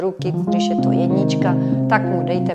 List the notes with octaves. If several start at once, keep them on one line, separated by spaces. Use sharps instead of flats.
C#3
D#3
F3
F#3
G#3 F4
C3
D#3
C3
C3
F4
C3 F#3